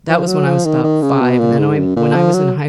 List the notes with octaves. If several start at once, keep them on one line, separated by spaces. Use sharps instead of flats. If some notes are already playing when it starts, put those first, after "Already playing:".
F3
F#3
F3
D#3
D#3
C#3
B2
A#2
G#2
F#2
A#2
F3
F#3